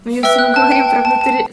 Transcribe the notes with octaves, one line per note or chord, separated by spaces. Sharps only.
B4 E5 G5 E6
F#6
A5
G5
G5
A5
A5